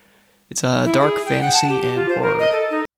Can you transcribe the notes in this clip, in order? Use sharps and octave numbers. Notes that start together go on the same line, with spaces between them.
E4
G#4
G5
F#5
A5
G4
F4
C5
A#4
D#5
A4
D#4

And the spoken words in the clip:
It's a dark fantasy and horror.